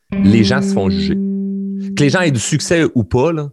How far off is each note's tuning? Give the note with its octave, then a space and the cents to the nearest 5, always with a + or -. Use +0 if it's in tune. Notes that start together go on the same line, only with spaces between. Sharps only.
G3 +0